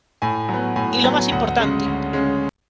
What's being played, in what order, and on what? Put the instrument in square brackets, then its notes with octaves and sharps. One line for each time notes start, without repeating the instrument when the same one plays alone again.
[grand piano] A2 G#5
F#3 B3
A2 G#5
F#3 B3
D2 F#5
C#3 G#3 C#4
D2
C#3 G#3 C#4